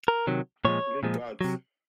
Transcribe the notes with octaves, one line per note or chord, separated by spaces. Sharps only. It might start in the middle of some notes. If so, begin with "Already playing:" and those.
A#4
C3 D#3 F#3
A#2 F3 G#3 C#5
A#2 F3 G#3
C3 F#3